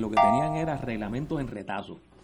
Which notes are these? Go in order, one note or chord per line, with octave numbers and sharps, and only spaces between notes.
E5 F5 G5 A#5 D6